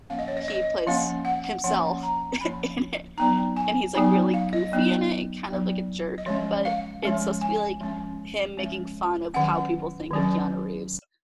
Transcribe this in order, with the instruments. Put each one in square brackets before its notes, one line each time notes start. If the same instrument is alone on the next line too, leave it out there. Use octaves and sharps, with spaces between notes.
[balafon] F3 A#3 C#4 F5
D#5
C#5
D#5
D#5
F3 A#3 C#4 F5
F#5
F3 A#3 C#4 F#5
A#5
F3 A#3 C#4 B5
F#3 B3 D#4 A#5
G#5
F#3 B3 D#4 G#5
F5
D#5
F#3 B3 D#4
F#3 B3 D#4
D#5
F3 G#3 C#4 C#5
F5
F3 G#3 C#4
G#5
F3 G#3 C#4
F3 G#3 C#4
D#3 F#3 C#4 F#5
D#3 F#3 C#4